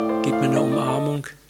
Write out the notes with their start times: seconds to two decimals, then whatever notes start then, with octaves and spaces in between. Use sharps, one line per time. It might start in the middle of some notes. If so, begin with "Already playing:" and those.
Already playing: A2 D5 F5 G5
0.09 C5
0.32 F5
0.56 D#5
0.72 D5
0.88 A4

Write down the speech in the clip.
gib mir eine Umarmung,